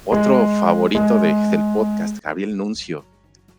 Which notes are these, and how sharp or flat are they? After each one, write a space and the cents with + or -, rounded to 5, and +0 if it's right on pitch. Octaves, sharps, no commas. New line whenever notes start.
G#3 +5
G#3 +20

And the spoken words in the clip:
otro favorito de, del podcast, Gabriel Nuncio.